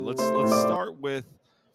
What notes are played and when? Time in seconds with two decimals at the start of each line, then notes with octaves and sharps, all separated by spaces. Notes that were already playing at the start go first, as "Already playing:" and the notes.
Already playing: C3
0.18 A3 C5 C6
0.35 C5 C6
0.43 A2
0.52 D5 D6